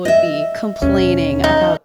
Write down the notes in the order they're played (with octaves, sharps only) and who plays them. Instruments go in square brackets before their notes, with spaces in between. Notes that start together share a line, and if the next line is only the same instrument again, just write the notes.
[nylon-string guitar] D#5 E5
[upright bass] D#2 B2 [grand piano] C#4
[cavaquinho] D#4